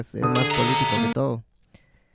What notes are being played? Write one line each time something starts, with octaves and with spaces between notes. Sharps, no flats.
D3 D#6
G#4
E5 A#5
A#3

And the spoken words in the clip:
Es, es más político que todo.